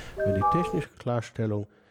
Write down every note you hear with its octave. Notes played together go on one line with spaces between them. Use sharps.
G4 D#5 G6
B4 G#5 D6
A4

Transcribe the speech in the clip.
Wenn die technische Klarstellung